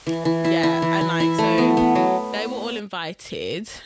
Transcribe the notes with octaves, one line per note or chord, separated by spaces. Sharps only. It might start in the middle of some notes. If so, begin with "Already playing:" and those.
E3
E3
E4
E4
E3
E3
E4
A3
B3
B3
F#3